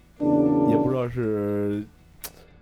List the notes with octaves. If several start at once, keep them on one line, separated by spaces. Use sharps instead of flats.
E2 C#3 F#3 A#3 D4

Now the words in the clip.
也不知道是